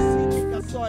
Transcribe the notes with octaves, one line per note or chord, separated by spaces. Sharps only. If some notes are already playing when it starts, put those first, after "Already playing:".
Already playing: G2 D3 C4 G4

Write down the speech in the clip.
Se liga só,